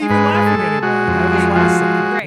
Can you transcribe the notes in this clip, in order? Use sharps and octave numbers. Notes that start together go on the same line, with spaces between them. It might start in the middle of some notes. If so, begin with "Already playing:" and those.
Already playing: G#3
G#2 B4
G#3
A4
G#3
G#3 F#4
F2
G#3
F3 F#4
G#3